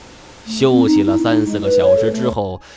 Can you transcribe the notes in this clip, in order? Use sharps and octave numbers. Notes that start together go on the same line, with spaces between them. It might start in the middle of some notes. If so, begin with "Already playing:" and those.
A3
C4
D#4
E4
D#4
G#3
B4
C#5
A4
A3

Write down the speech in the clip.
休息了三四个小时之后，